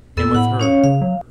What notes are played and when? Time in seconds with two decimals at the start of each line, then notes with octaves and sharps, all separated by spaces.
0.17 F2 B3 A4 E6
0.35 A2 F#5 B5
0.60 C#4 C#5 F5
0.84 C#3 F5
1.01 F#3